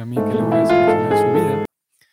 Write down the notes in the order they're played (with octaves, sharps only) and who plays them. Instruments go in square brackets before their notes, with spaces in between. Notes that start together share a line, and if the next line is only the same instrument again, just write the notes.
[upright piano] G#2 A3
A3
E3
E4
E3
F4
G#2 A4
G#2 G#4
G#2 A4